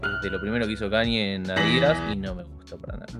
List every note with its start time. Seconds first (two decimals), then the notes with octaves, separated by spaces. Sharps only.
0.03 F6 F#6
1.56 E2 E3 A#6 B6 F#7